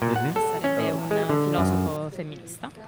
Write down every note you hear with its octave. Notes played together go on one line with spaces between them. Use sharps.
A#2
F#5
A4
C#4
G#3
D3
F#2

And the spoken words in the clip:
Mhm. che sarebbe Oh. un filosofo femminista.